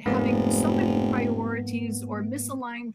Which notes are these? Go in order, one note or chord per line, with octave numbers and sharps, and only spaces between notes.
F1 G#2 A#3 B3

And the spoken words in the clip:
having so many priorities or misaligned